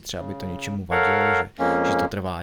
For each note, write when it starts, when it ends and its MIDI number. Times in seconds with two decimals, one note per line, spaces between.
0.19 0.75 49
0.91 1.41 69
0.91 1.41 70
0.91 1.41 73
0.91 1.41 77
0.91 1.41 78
1.59 2.05 41
1.59 2.05 56
1.59 2.05 58
1.59 2.05 61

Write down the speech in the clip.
třeba by to něčemu vadilo, že, že to trvá